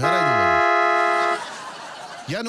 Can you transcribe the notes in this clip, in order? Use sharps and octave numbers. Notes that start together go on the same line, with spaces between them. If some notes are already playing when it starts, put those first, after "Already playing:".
F4 G#4 E5